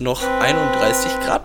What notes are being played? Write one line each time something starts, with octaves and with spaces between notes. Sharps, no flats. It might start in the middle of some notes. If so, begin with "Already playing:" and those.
C4 B4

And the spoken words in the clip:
noch 31 Grad